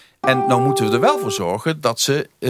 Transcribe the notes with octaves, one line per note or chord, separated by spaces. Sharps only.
G4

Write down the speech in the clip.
En nou moeten we er wel voor zorgen dat ze